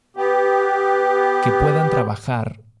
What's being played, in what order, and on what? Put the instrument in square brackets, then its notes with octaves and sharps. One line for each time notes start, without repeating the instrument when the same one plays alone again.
[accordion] B3 G4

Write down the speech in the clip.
que puedan trabajar